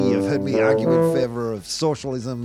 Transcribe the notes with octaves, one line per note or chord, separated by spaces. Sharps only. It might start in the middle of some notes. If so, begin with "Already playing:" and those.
Already playing: G2
A2
E3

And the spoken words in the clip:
You've heard me argue in favor of socialism.